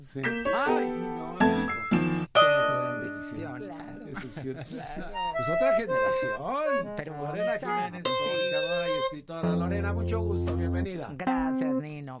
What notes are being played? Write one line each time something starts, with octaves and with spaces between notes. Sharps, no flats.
A#3 G6 B6 E7
C#5
B3 G4 A4
F2 A3 B3 A5 G#6
E6 C7
E2 D#3 F3 E7
D4 D#5
A#5
E5
C5
C#5
G#3
D3
D#5
G#4
G2
C5
F2
C4